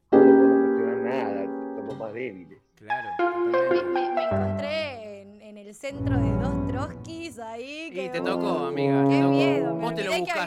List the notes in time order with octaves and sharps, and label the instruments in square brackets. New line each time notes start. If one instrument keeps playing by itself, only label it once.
[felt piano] A#3 C#4 G4 G#4 B4
[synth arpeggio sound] G#5
F4
C5
F4
G5
E5
G2
[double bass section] A#1 E2 G2 B3 C#4
[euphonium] F2
C#3
E3